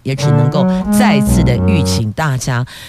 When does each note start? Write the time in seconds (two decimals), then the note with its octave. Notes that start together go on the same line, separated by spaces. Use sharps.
0.19 D3
0.55 F#3
0.85 G#3
1.26 B1
1.58 F#2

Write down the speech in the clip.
也只能够再次的预请大家